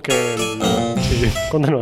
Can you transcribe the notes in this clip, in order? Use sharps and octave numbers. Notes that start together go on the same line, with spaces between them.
G4 A4 C#5 F5 G#5
A4 D5 G#5
A1 F#2 A2 A#3 A5
A#2
C3
E5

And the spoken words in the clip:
que el... Sí, contanos